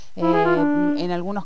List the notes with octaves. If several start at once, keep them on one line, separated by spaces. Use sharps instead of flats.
E4
G#4
F4
D4